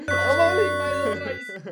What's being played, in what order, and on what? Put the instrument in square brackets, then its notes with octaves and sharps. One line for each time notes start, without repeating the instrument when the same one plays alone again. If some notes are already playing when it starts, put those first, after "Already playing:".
[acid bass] F#2 [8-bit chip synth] D5 C#6 [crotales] F#6 B6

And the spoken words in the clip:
acho Amaury. que tem mais atrás.